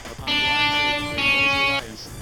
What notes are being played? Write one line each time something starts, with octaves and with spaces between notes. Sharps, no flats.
D4
C#4